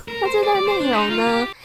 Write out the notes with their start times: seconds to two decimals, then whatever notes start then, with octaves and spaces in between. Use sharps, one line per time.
0.08 A#4
0.25 C5
0.43 D5
0.55 D5
0.67 C5
0.80 D4
0.92 D#4
1.09 F4
1.27 G4